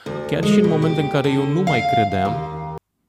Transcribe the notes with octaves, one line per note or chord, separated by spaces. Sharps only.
D2
G#3
B2
G4
D3
F5
D#2